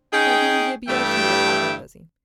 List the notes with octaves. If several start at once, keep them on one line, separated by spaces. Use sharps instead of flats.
C#4 D#4 G#4 G5
G2 E3 G3 A3 E5 G5